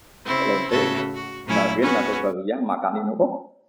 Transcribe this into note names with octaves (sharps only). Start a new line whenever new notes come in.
C#3 C4 E4
A2 C#3 F#4 A4 E5
F#4
A#2 F#3 A3 C#4 E4
B3 C#4 F#4